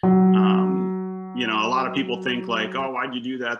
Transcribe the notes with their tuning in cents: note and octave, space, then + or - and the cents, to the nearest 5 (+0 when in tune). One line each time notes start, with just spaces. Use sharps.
F#3 +20